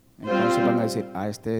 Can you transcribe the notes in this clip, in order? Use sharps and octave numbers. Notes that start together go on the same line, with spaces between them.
G3 C4 F4 C5